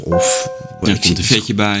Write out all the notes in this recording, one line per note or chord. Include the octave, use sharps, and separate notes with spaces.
C5 F#5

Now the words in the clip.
Of Er komt een vetje bij.